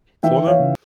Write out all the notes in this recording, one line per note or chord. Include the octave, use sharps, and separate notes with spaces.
E3 E5 G5
C#5 F5
C#3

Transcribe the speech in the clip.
vorne.